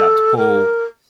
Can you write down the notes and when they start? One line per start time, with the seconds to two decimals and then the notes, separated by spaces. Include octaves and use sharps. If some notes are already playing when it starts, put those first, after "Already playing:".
Already playing: A4
0.37 A#4